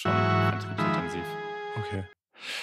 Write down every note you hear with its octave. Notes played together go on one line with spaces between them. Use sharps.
G#2 E3 F#3 F#4 E5 C#6
D#3 F3 G#3 E5 B5
G#4